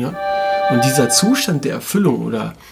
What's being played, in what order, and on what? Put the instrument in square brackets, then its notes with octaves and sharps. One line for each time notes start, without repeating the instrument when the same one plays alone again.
[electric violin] D5 G5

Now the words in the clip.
Ja? Und dieser Zustand der Erfüllung oder